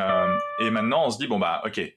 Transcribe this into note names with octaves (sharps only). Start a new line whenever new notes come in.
D5